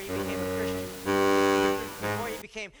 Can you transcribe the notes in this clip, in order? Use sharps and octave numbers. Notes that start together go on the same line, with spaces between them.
F#2
G2
F#2
G2
G#2